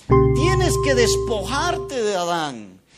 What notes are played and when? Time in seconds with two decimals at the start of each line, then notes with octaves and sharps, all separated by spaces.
0.09 B1 A#2 C#3 G4 C6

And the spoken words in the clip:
Tienes que despojarte de Adán